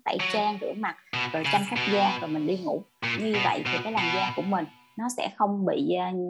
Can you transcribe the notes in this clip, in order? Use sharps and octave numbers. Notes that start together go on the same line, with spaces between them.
F#3
B2
C#3
B2
A#2
B2
B2
B2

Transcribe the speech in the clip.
Tẩy trang rửa mặt rồi chăm sóc da, rồi mình đi ngủ. Như vậy thì cái làn da của mình nó sẽ không bị à,